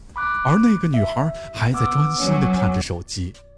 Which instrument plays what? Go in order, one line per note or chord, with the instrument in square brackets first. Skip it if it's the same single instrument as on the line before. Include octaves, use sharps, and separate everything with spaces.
[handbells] B5 D6 F#6
E5
B3 D6 E6
[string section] F#3 C#4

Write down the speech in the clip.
而那个女孩还在专心地看着手机，